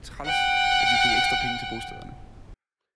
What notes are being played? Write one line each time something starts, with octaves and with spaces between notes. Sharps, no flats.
F#5 G5